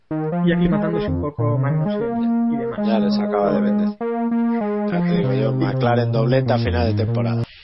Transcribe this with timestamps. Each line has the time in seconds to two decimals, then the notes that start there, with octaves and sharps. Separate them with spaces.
0.11 D#3
0.32 F3
0.52 F3
0.72 G#3
0.93 G#3
1.08 F2
1.38 A#2
1.54 C3
1.70 D#3
1.86 G#3
2.01 A#3
2.78 G#3
4.01 A#3
4.31 A#3
4.61 G#3
4.92 F3
5.23 C3
5.73 C3
5.84 A#2
6.15 C3
6.46 A#2
6.66 F2
6.86 G#2
7.08 A#2